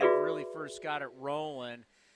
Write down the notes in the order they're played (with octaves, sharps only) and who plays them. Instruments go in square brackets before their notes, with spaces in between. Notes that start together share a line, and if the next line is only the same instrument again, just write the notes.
[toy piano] F4 F#4 G#4 B4 D5 E5